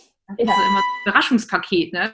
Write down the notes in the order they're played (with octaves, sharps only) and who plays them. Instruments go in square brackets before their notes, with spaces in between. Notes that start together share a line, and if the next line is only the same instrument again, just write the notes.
[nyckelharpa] B5